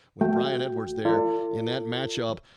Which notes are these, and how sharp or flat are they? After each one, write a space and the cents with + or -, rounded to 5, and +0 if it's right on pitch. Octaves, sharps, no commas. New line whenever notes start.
A3 -15 F#4 +0 G5 +0
F4 -35 A4 +40 D5 +0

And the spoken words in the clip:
with Brian Edwards there in that matchup